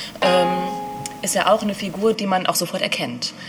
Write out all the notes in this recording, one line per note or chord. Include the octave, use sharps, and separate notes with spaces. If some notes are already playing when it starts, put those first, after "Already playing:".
C4 G#4